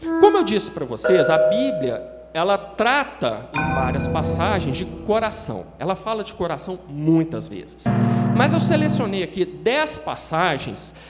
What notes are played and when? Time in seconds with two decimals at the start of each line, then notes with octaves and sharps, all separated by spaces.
0.01 E4
1.04 B4 C5 D#5
3.54 F#1 D#2 E3 C4 A#5
7.86 A#2 C#3 G3 A#3